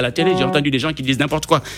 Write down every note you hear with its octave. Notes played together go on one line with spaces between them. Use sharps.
F#3 F#4